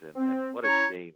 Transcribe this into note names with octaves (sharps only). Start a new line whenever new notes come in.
C4
C#4 E4 C#5 A#5